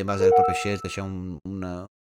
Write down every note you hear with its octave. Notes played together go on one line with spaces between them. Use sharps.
E6
A#4
F#5
E6